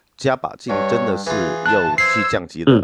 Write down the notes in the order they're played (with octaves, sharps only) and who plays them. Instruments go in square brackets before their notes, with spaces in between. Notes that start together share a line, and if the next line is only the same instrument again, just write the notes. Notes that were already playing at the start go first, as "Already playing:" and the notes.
[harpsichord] G2 [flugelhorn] C#5
[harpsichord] E3 F4 [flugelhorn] G#4
[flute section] A5 [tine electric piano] F#6
[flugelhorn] C5 [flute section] E6 G#6 [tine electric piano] C7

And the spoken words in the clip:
加把劲，真的是要去降级的。